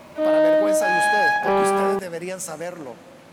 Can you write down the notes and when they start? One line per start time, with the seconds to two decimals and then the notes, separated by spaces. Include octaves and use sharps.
0.19 D#4
0.84 G#5
1.46 G3